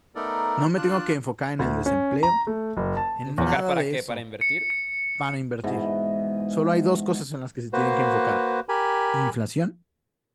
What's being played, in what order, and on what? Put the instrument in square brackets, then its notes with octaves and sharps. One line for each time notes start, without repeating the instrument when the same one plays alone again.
[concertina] A3 B3 D#4 A4 A#4 D5
D4 F4 D5 A5 F#6
[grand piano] D2
C#4
A#5
A3
F#1
A5
E2
[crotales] C#7
C#7
[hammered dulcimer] G#2 B2 E3 D#5
[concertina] A#3 F#4 B4 C5
G4 A#4 G#5 B5